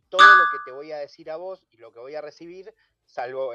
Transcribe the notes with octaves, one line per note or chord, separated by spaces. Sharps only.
D6 D#6 F#6 G#6